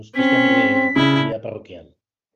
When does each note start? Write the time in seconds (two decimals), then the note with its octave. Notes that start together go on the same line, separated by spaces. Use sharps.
0.15 C4 C#4 B6
0.96 C#3 D4 E4